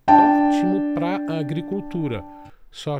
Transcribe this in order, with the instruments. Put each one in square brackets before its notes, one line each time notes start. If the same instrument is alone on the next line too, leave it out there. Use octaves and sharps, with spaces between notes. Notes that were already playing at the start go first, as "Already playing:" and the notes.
[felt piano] D4 G5 A5